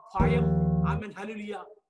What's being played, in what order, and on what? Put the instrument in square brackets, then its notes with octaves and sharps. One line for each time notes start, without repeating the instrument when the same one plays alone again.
[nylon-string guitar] D#2 [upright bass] F3